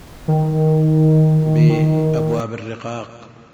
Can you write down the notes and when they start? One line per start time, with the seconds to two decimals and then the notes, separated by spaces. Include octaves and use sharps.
0.28 D#3
1.69 D#3